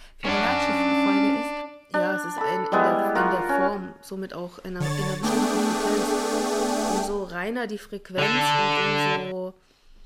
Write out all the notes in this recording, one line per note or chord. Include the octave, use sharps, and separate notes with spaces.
C#4 D4 F#5
D4
A4 B5
G3 G#3 B3 E4
F4 F#4 A#4
C#4
D3 C#5 A6
A3 B3 D4 G#4 G5
D3 A4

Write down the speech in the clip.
Fibonacci-Folge ist. Ja, es ist ein, in, der, in der Form, somit auch in einer, in einer bestimmten Frequenz. Umso reiner die Frequenz und umso